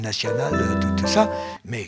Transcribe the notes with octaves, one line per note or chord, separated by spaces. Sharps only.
A#4 B4 D5
F2 G3 E4 E6 A6
C5 D5 A5